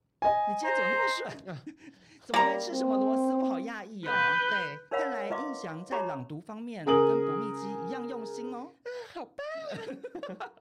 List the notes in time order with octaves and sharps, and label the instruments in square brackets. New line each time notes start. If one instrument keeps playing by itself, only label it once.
[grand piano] D#5 G#5
[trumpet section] C5 A#5
[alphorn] G3 [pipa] A#3 A#5
[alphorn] C4
[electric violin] B4 G6
[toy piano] D#4 A#4 C#5 F5 F#5 B5
E4 B4 D#5 F5 C6 D6
D#4 G4 C#5 A#5 B5 D6
[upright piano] C#3 G#4 A#4 D#6 F#7